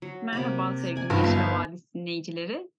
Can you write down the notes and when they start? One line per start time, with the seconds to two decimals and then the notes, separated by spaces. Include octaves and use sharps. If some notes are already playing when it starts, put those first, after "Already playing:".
0.02 F#3
0.33 C3 A#3 B5
0.96 D5 G#5
1.10 G2 F3 D#4 A#4 B4
1.24 G1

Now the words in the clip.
Merhaba sevgili Yeşil Havadis dinleyicileri.